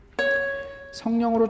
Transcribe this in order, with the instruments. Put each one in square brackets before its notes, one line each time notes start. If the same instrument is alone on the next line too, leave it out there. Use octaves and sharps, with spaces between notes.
[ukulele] C#5